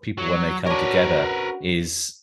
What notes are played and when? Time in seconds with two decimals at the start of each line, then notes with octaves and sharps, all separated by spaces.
0.18 F#3
0.67 C#4 D4 F#4 A#4 B4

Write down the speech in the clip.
people when they come together is